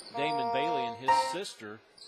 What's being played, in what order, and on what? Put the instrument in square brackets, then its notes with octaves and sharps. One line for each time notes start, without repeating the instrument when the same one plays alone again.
[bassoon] A#3
[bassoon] C4 [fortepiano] A#5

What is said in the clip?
Damon Bailey and his sister.